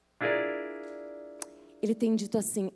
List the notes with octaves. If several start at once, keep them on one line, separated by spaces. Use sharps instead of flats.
D4 E4 F4 G#4 A#4 D5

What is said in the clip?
Ele tem dito assim: